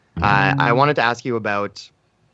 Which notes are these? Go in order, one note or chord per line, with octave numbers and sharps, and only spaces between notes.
E2
B2
C#3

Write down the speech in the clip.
uh, I wanted to ask you about